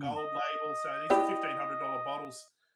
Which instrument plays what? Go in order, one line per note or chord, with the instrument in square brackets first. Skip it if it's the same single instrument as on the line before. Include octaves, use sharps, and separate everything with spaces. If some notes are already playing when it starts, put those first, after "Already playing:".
[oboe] D#5
[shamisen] E4 G4 D5